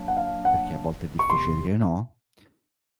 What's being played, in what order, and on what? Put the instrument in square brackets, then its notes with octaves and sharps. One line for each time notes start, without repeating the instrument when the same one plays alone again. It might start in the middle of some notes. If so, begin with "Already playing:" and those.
Already playing: [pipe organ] F#3 A#3 D4
[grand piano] F#5
F5
F#5
C#6
[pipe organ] E2 C3 D#3 [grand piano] C6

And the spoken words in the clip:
perché a volte è difficile dire no,